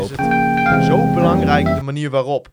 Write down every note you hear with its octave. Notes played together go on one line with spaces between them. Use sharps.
C#3 F3 A#3 G5
G5
G5
F5
E2 C3 E3 G#3 C4 G5
F2 E3 G3 A#3 C#4
E5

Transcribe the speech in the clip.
hoop. het zo belangrijk de manier waarop.